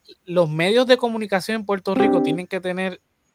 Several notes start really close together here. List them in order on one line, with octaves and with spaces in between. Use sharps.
C4 G4 D4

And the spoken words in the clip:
los medios de comunicación en Puerto Rico tienen que tener